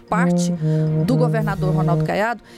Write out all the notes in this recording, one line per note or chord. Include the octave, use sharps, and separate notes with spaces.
F3
D#3
D#3
D#3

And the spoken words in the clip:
parte do governador Ronaldo Caiado,